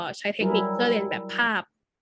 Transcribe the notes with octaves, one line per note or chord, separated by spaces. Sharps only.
F#3 G3 E4 G#4 A#4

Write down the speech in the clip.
ใช้เทคนิคเพื่อเรียนแบบภาพ